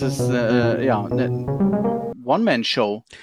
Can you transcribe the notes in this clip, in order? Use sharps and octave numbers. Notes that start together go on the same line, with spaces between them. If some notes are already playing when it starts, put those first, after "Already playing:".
C#3
B2
B2
A#2
B2
C#3
G3
G#3
A#3